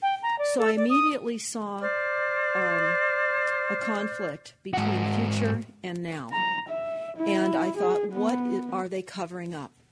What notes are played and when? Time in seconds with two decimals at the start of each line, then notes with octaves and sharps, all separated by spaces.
0.02 G5
0.23 A#5
0.39 D5
0.58 A4
0.77 D5
0.90 D#6
1.80 C5 D5 D6 F6
4.73 G#2 F#4
6.32 A#5
6.69 E5
7.17 E4
7.77 G#4
8.12 B3